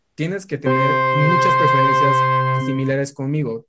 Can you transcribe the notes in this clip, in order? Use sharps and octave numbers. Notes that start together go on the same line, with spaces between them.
C3 C5 C6